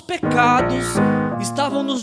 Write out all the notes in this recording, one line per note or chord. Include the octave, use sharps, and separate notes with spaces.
G#2 D#3 G#3 B3
A#1
G#2 D#3 G#3 B3
A#2
G#3 C#4 E4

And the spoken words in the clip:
pecados estavam nos